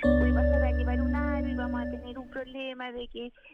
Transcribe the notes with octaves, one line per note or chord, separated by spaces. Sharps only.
C#2 B3 D4 C#5 D5 A6